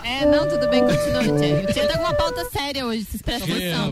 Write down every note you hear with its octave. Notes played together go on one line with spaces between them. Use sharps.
D4 D5
B3
D3 B4
D5
D5
D5
D5
E5
D5
B4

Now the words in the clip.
É, não, tudo bem, continua, Tia. O Tia tá com uma pauta séria hoje, prestam É, atenção.